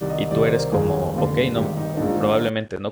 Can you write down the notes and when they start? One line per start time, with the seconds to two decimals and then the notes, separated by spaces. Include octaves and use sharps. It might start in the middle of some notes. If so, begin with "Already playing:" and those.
Already playing: C2 C3 D#3 D5
0.09 D#5
0.31 C2 C3 D#3 D5
0.45 C5
0.59 A#4
0.72 G1 F2 D#3 G#4
1.14 F1 D#2 D3
1.56 G#1 G2 D#3 G4
1.77 D#4
1.97 A#1 G#2 D#3 D4
2.10 F4
2.18 D#4